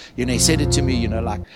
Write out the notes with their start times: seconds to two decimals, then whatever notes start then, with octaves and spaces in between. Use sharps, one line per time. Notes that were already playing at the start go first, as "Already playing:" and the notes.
0.15 B1 F2 F3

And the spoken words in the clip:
You know, he said it to me, you know, like,